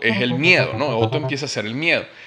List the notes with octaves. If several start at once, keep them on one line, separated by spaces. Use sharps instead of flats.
A3
G3
E3
C3
C3
A2
C3
A2
C3
C3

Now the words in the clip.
es el miedo, ¿no? Otto empieza a ser el miedo.